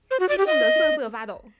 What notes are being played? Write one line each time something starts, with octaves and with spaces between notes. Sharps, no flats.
C5
F#4
D5
G4
D#5